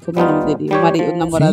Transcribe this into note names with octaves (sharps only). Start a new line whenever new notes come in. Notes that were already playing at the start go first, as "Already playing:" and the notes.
G3 B3 D#4 F4
G3 G4 C#5
F3